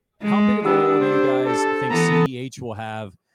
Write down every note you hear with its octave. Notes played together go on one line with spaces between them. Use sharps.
G#3
B3 D4 G4 E6
C5
A4
E3 B3 A4 A#5